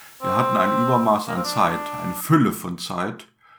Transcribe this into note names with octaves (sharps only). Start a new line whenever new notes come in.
C4
A#3
C4
D4